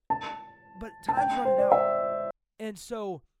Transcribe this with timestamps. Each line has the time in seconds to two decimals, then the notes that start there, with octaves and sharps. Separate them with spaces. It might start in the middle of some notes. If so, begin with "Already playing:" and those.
0.10 A5
1.09 A5
1.17 G5
1.45 C5
1.58 D5
1.72 E5